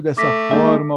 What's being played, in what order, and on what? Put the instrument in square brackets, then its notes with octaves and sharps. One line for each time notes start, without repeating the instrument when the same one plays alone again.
[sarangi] A3 [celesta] D6 A#6 B6
[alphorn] G#3 [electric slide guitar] A#3 D#4 E5